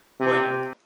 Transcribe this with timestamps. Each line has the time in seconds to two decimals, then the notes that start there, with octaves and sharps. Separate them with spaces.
0.20 C3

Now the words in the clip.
Bueno,